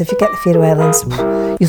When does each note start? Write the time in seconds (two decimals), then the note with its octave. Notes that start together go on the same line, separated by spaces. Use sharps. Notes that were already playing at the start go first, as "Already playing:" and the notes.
0.09 B4
0.22 D6 A#6
0.54 G#4 A4
0.78 G#4 A#4 F5 B5 D#6
1.02 A#1 B2
1.18 G3 E4 G4 A#4 E5